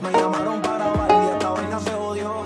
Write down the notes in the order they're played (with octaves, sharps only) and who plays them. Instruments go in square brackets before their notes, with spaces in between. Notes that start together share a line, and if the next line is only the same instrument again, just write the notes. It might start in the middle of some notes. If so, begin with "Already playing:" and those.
[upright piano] D#4 [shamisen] A#4
[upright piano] D#4
F#4
D#4
[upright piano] D#4 [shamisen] G#4
[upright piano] D#4
G#3